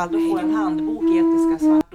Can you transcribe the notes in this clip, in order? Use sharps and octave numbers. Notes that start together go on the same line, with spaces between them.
E4
D#4
E4
D#4